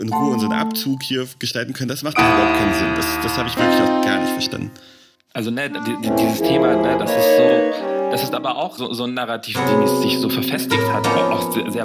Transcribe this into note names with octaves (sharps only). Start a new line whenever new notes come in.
A3 F#5 A5 C6
D#2 E4 F#5 D#6 D7
C4 D#4 F4
D4
E2 B2 E3 A3 C4 C#4
D#2 F3 A#3 E4 G#4
A#3 D#4 B4 C#5
G3 C#4
D#3
C3 F#3 B3 G#4
A2 A#4 B5
F3 A#3 B3 C#4 D#4